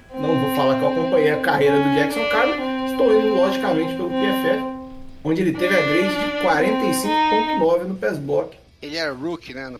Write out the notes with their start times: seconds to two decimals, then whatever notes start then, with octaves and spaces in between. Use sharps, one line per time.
0.14 C4
1.63 C#4
2.12 D4
2.62 C4
4.10 C4
5.58 D4
6.57 C4
7.06 D#4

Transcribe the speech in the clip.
Não vou falar que eu acompanhei a carreira do Jackson Carmen, estou indo logicamente pelo PFF, onde ele teve a grade de 45.9 no PES Block Ele era rookie, né, ano